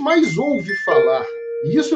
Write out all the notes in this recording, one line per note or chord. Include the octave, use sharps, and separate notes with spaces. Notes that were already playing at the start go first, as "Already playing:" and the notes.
C7
A6
A#4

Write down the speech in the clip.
mais ouve falar E isso